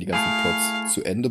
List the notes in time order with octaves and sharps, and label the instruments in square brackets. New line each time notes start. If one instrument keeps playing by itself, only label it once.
[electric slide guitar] A3 E4 G#4 [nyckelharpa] F5